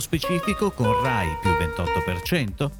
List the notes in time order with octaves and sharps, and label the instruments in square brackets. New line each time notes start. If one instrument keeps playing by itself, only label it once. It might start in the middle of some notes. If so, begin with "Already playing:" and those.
[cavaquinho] C#5
D#5
B4
A#4
A#4
A#4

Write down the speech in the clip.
specifico con Rai più 28%,